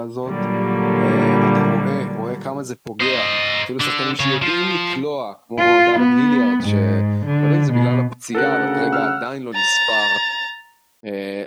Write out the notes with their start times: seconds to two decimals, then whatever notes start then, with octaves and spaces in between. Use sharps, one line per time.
0.26 A#2 D3 F#3 G3 A#3
3.01 C5 D#5
3.80 D3
4.20 C#3 C#5
4.42 F3
5.58 F4
5.99 B3
6.64 G#2
7.26 D3
7.71 B2
8.35 D2 C#3 A4 A#4 F#5 F#6
8.93 E6 F6
9.55 A#5 A6